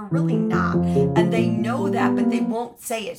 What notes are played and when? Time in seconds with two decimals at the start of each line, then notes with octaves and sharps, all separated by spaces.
0.11 E3
0.32 A3
0.52 F2
0.74 F2
0.95 C#3
1.16 F3
1.37 A#2
1.58 A#2
1.79 G3
2.00 B3
2.20 A#3